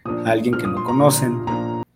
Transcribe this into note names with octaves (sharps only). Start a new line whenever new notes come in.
A#2 F3 A#3 D4 D#6
A#2 F3 A#3 D4 F6
D#6
C6
A#5
A#2 F3 A#3 D4
A#2 F3 A#3 D4 A#5